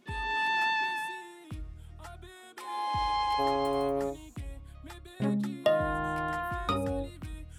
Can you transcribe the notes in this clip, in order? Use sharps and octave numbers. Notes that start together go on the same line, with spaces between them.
A5
G#5 C6
C#3
C3 G#3 C#4
D#3 F4 D#5
G2 C#4 A#4 D#6 D#7